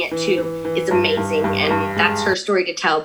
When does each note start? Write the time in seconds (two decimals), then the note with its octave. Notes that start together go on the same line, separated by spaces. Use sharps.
0.11 E3
0.38 E3
0.65 E3
0.91 G2
1.17 G2
1.44 G2
1.71 G2
1.96 G#3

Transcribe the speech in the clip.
it too is amazing, and that's her story to tell.